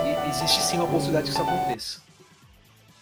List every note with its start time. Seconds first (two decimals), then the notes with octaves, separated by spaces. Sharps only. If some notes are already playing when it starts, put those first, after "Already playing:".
Already playing: E2 D5 E5
0.17 F#5
0.41 A5
0.50 G5
0.61 F#5
0.72 G5
0.88 D2 C#3 G3 C#4
1.36 A5
1.48 F#5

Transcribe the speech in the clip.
existe sim uma possibilidade que isso aconteça.